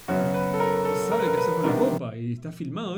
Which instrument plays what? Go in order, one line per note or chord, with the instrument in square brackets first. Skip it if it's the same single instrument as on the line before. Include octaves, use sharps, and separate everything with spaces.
[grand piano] F#2 C#3 F#3 B3 F#4
B4
A4
A#4
A4
A#4
B4
A#4
B4
C3 D#3 G3 B3 D4 A#4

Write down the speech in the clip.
no, no sabe qué hacer con la copa y está filmado.